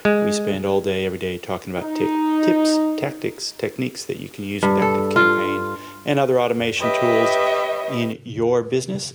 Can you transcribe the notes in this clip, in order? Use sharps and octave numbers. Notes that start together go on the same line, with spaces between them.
G#3
D#4
G2
A4
F4
G4 B4 C#5 D#5 E5 G5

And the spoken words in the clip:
We spend all day, every day, talking about tick tips, tactics, techniques that you can use with ActiveCampaign and other automation tools in your business.